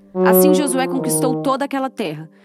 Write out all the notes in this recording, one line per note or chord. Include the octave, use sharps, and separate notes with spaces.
F#3
F3
D#3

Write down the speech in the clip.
Assim Josué conquistou toda aquela terra,